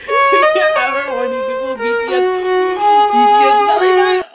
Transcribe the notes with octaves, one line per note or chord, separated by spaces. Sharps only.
C#5
D#5
C#5
C5
A#4
F#4
F#4
G#4
G#4
F#4